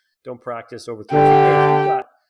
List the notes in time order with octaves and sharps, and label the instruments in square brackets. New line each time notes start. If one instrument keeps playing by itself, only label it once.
[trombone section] D3 [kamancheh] G4 G5